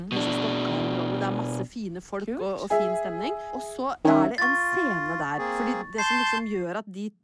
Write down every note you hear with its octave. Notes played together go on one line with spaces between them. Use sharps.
B2 D4
G#4 E5
D#3 C#4 E5
F4 C#6 A6
A#3 C4 G#4
A5 C6 G6 C7